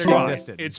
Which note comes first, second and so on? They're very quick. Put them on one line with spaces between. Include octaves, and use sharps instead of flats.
F#3 E4 C4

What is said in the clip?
it fine. existed. It's